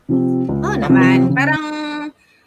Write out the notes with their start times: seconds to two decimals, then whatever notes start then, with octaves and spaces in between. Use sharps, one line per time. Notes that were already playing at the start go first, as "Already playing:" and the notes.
0.09 C3 F3 C4 G4
0.49 C#2
0.89 C3 F3 C4 G4
1.29 C#3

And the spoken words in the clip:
Oo naman. Parang,